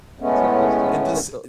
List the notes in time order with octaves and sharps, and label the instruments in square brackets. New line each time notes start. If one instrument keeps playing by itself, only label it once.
[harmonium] A2 G#3 A3 B3 C#4